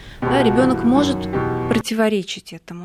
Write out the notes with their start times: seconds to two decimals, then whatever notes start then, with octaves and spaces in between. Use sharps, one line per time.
0.22 B2 G4
0.26 C#2 F#4
0.38 F4
0.47 F#4
0.59 G2 E3
0.96 F#2 D#3
1.33 E2 B2 G4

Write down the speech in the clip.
Да? Ребенок может противоречить этому.